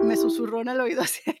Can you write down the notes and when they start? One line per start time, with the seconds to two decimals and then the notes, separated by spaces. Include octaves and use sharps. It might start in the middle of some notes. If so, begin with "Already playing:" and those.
Already playing: E4 G4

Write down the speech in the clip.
me, susurró en el oído así de,